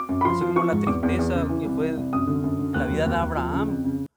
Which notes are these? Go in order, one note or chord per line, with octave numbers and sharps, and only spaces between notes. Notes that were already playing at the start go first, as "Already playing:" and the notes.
Already playing: D6
F#2
B5
F3 C6
F3
F3 C#6
G#2
E2 D6
E2
E2
C#3
E3
C2
E3
C2
F#2 D#6
D3
F#2
D3
D#2 F#6
F#3
D#2
D#2
F3
C#3
F2
C#3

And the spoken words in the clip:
así como la tristeza que fue en la vida de Abraham